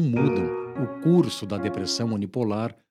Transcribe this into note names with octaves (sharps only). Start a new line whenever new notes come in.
B2 A#3 A#4 D7 D#7
C#4
C#4 F4